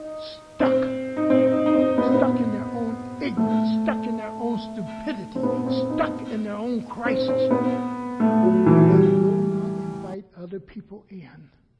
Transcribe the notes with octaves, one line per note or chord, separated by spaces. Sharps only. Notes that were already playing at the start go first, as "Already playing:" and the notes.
Already playing: D#4
C4
D#4
C4
D#4
D#4
C4
B3
C4
B3
A3
C4
B3
C4
D#4
C4
C4
B3
A3
F#3
E3
G3